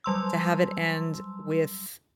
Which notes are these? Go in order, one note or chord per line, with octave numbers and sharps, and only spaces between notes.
F#3 G3 C6 E6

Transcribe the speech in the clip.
to have it end with